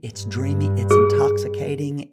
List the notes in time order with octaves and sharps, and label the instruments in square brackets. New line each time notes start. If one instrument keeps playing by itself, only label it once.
[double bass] G2
[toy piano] G#4